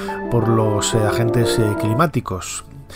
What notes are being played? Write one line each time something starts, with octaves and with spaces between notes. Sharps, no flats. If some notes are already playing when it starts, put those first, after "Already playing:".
Already playing: G3
A5
E4
G4
E4
E4
F3 G4
E5
D4
A#4
E4
E4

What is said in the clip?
por los eh, agentes eh, climáticos.